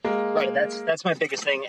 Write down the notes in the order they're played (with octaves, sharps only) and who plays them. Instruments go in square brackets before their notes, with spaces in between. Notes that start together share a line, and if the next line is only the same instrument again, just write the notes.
[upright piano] G#3 A#3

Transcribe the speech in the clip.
Right. So that's, that's my biggest thing.